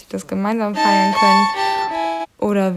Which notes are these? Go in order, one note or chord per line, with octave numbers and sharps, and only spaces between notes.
D#4 A5
A5 C#6
G4 A5
E4 G#5